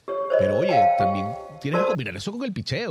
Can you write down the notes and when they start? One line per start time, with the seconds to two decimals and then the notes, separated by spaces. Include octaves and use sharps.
0.08 G4 C#5
0.30 C5 C#5 D#5
0.69 F5 G5 A5
1.00 G4
1.73 F#4 A#4 C5 D5 A5